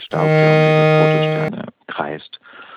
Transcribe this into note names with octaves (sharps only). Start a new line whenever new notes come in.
D#3